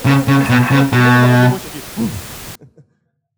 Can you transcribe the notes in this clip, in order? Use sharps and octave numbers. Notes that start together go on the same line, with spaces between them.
C#3
C#3
B2
C#3
B2